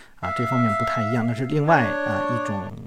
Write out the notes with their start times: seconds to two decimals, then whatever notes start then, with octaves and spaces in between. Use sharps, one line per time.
0.23 E5 F5
1.67 D4 C#5